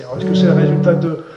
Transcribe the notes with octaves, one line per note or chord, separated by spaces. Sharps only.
D3 F#3